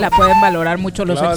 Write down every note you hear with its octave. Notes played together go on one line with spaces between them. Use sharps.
A#5
D#6
A5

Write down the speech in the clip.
La pueden valorar mucho los Claro.